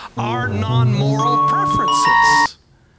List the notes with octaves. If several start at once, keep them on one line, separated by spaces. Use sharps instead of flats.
A#2
G2
B2
C#3
D3 C#6
C#6
B5
A#5 A#6
D3